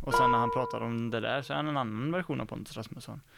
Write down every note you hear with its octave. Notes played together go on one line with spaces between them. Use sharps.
A#4 B5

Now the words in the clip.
Och sen när han pratar om det där så är han en annan version av Pontus Rasmusson.